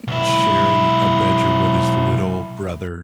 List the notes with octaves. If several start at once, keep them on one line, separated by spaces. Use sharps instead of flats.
B1 E4